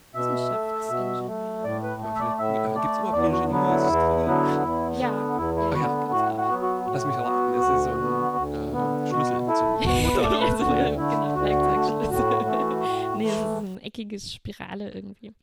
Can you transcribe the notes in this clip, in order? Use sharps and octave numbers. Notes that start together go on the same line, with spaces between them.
B2 E5
A3
B2
A3
A2 D5
B4
A3
E5
D5
A2 E5
A3 D5
E2 D5
F#4
D3 F#3 B3
E4
E2
D3 F#3 B3
E2
D3 B3
E2 E4
E4
D3 B3 F#4
A2 F#4
F#4
F#3 B3
F#4
A2 F#4
F#3 B3
D2
D3 B3
D2
D3 B3
B2 F#4
A3 E4
B2 F#4
B4
A3 D5
B4
D2 F#4
D3 A3 E4
D2 F#4
D3 A3
A2 F#4
E3 A3
A2
E3 A3